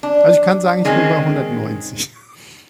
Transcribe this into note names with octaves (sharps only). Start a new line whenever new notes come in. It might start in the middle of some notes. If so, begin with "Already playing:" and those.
D4
D#3 G#3 C4 C#4